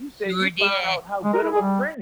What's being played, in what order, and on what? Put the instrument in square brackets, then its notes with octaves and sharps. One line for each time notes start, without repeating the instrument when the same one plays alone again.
[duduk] G#3
A#4
E4
G#4
G3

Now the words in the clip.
you said Sure you found did. out how good of a friend